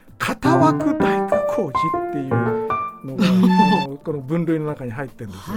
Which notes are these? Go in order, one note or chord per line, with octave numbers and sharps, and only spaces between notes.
C3
D3
D#4
G3
D5
C6
F4
A#2
A4
D6
F#3
A5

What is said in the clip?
片枠大工工事っていうのがあのこの分類の中に入ってるんですよ。